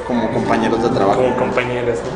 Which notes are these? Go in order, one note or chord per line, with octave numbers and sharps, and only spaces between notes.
F3 A#5
C3
D4 A5
A#3
F3 G5
C3
D4
A#3
G3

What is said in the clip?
como compañeros de trabajo. como compañeros.